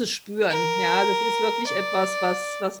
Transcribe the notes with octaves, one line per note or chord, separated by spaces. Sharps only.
A#4
D5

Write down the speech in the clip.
es spüren. Ja, das ist wirklich etwas, was, was